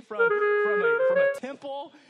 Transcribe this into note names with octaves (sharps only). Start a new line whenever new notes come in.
A#4
G#4
G#4
A#4
C5
C#5